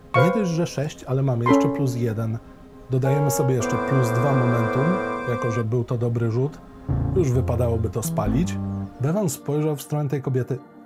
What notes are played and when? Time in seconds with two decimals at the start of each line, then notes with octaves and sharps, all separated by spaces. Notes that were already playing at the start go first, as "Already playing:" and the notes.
0.14 B4 C5 F5 C#6
1.46 C#4 A4 B5 C6
3.05 C#4 A#4
3.60 A2 B3 C5 D6
6.89 G#1 E2 A2 C#3
7.34 F2
8.04 E3
8.25 G#1 A3 C4
8.43 G2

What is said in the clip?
nie dość, że 6, ale mamy jeszcze plus 1. Dodajemy sobie jeszcze plus 2 momentum, jako że był to dobry rzut. Już wypadałoby to spalić. Bevan spojrzał w stronę tej kobiety.